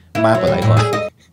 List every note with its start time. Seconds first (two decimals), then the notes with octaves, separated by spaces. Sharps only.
0.15 E4
0.35 F#3
0.47 G3
0.62 A2
0.77 G#4
0.93 D#5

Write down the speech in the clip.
มากกว่า Litecoin